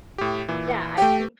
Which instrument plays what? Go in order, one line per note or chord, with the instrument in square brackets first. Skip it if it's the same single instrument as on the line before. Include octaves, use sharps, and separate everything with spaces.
[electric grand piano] A2 G4
A#2 E3
[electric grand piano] A3 G4 [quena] G5